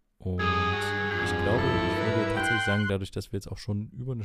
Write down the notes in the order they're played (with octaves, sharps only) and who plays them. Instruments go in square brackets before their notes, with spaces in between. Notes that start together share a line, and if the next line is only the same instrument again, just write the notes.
[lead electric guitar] G2 [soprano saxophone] G#4 [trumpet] D#6
[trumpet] F#4
[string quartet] F2 F3 [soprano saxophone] G#4
[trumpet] E4 [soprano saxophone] A4
[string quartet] A#4 B4 E5
[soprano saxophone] G5 [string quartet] C6 F#6